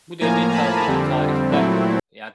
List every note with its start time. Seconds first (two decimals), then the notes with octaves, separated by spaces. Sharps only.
0.21 A2 F3 A#3 G#5 A#5
0.53 A5 B5
0.86 F2 D3 G3 C4
1.50 A#2 F#3 A3 C4 E4